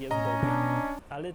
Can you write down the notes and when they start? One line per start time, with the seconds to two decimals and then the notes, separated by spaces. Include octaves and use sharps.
0.11 A2 C#4 D#5 A#5
0.43 B2 D4